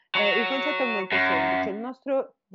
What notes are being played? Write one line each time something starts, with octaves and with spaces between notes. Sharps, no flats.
F#3
F#2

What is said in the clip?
Eh, il concetto è molto semplice, il nostro